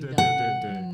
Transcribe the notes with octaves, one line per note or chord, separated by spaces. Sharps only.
F#5